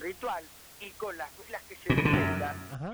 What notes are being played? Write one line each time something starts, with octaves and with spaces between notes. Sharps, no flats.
A#2
C#3
D3
F#2